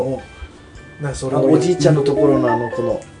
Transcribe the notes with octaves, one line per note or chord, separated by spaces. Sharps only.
D#4
F#4
D3
G#4
D#4
A5
C5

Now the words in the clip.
も、なそれおじいちゃんのところのあのこの